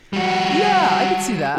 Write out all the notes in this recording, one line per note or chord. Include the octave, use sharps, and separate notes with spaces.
G3 F#4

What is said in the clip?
Yeah, I could see that.